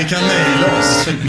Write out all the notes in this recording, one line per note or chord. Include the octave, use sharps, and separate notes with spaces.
C#3 C4 D4 A#4 A#5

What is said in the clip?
ni kan mejla oss